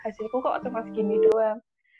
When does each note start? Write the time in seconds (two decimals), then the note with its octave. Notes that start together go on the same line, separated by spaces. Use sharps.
0.19 D6
0.48 D#4
0.62 G3
0.96 A4
1.13 F4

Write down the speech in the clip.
Hasilku kok cuma segini doang.